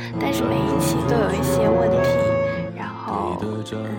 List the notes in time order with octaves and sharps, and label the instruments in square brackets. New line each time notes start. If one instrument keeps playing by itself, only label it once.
[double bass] E2 C#3 [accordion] A2
[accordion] F#3
C#5